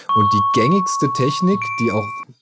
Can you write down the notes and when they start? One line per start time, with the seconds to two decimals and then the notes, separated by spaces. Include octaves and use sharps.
0.09 C#6
1.62 D7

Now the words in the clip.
Und die gängigste Technik, die auch